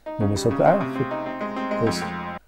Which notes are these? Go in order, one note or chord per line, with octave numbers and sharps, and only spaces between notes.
D#4
C#3
G3
C#3
C4
C3
C4
D#4
C4
G#3
C4
G#3
F2
F2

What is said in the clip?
wo man sagt, ah, für das